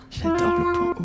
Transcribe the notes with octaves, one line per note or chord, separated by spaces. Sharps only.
E4
F4